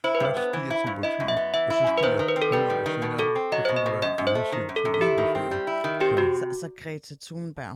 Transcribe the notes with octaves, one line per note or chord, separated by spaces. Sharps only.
E4 C5
B4
G2 C5
B3
E3
E4
G2
E4 D#5
F#2
E5
B3
E3 E5
E4
F#2
B4
D#3 C5
D#3
B4
C4
A4
G3 B4
D#3
D#3
B2
B2 A4
C4
F#3 D#5
B2 C5
D#5
B2
F#2 D#5
F#2
C5
A3
D#3
F#2
A4
F#2
A4
E4 G4
D#3
C4
G3
E4
D#3
C4 G4
C3 F#4